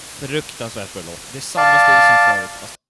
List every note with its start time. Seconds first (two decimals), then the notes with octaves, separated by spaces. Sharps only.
1.57 D5 F5 A5